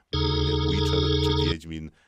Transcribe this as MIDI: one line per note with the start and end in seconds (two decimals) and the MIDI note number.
0.13 1.52 39
0.13 1.52 49
0.13 1.52 63
0.13 1.52 68
0.13 1.52 69
0.13 1.52 82